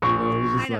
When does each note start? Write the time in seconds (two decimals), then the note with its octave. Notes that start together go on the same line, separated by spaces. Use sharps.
0.02 A#1 C#6